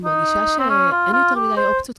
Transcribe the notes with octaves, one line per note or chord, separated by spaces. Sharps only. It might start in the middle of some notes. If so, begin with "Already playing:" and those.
D#4
C4
C#4
F4
F4
G4
C5